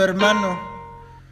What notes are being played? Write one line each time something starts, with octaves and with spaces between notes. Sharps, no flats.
A#4 C6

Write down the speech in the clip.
hermano.